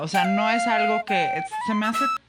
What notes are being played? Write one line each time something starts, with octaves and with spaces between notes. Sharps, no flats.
G5
F5
G5
A5
B5
C6
E6
E6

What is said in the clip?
O sea, no es algo que se me hace